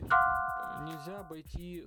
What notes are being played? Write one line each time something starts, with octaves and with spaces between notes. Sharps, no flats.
F5 F#5 C6 D6 F6 F#6